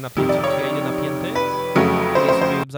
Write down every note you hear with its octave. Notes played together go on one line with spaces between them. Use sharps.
F2 C3 D#3 G3
D5
C#5
B4
F2 C#3 F#3 A3
C5
C5
C5